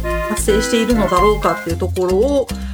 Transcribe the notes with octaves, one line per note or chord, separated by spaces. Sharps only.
F4 D#5
C4 E4 B4
G3 D4 F#4 E5 F5
C6
G#3 C5